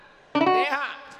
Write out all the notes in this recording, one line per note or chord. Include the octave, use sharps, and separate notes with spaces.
D4
E4
F#4